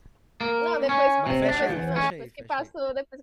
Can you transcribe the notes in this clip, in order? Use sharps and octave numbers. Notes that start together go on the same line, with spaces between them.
A#3
C#4
C3
D4
E2
C#4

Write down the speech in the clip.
Não, depois que, Mas fecha depois aí, que, não, fecha depois aí, que passou, depois